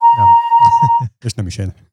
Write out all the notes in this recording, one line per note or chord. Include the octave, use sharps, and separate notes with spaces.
A#5